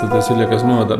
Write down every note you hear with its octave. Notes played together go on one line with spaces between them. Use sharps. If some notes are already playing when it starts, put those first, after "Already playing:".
Already playing: F4
B3
B3
F#4
F#3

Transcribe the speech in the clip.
tad es Viļakas novadā